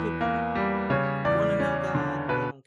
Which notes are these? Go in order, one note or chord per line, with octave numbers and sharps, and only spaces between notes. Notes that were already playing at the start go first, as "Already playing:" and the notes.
Already playing: E2 B4
A#3
G3
C#3 C#5
E2 D5
C#4
D3
B2 B4